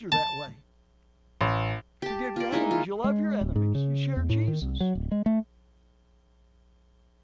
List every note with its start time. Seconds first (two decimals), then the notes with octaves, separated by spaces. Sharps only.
0.12 A5
1.41 A1
2.02 G4 A5
2.36 F4 D5
2.52 G#3 A#3 D#4 E4
2.71 F4
3.04 G#3
3.41 D1
3.56 G#2
3.75 C#3
4.17 E2
4.29 A2
4.48 D#3
4.62 C2
4.80 F#3
4.95 D1
5.12 G#3
5.26 A3